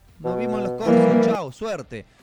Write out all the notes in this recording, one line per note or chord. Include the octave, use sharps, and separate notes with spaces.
B2
E3 F3 G3 A#3